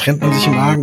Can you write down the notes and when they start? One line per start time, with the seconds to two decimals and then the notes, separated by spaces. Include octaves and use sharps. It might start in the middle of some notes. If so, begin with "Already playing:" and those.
0.22 G#2 G#3 C#4
0.32 D#4
0.43 F#4
0.53 G#4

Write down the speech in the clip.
Trennt man sich im Argen?